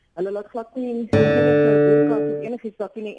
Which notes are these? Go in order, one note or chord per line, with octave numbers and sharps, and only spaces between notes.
D3